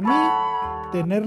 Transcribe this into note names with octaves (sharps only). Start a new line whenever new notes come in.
A4 C#5 F#5 B5